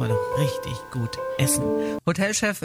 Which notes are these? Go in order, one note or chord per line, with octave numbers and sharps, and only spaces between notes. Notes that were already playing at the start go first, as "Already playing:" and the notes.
Already playing: A4
B4
C5
C5
D4
A3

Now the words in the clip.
man auch richtig gut essen. Hotelchef